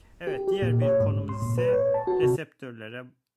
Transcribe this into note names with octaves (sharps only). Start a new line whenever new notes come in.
G4
G4
A#2
C#5
G#2
C6
A#2
B4
C#5
A5
F#4
C3